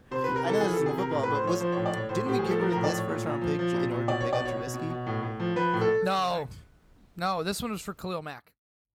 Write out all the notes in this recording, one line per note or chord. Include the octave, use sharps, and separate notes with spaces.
C3 C5
B4
C3
A#4
E3 A4
E3 G#4
A4
C3
G#4
C3 A#4
A2 A#4
B4
A2
C5
F3 C#5
F3 C5
C#5
A2
D5
A2 C#5
A2 C5
A2 G4
F3 G#4
A4
F3 A#4
A#4
A2
D5
A2 C#5
A#2
A#2
F3
F3
A#2
A#2
B2 D5
C#5
B2
D5
B2
C#5
B2
B2
B2
A2
A2
F3
F3 B4
A2
A4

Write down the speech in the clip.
I know this isn't a football, but was didn't we get rid of this first round pick in order to pick up Trubisky? No, correct. no, this one was for Khalil Mack,